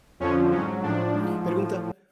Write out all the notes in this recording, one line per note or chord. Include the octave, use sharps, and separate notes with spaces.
F2 D3 F3 C#4
G#2 F#3 C#4
A2 F3 D4
G#2 F3
A2 F3